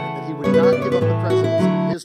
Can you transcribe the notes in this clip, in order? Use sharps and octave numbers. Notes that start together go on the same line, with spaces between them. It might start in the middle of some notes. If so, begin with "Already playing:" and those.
Already playing: C#3 E3 A3 F#5
C#3 G3 B3 C#5
B4
C#5
D5
C#5
B4
A2 E3 A3
F#4
E4
D3 F#3 A3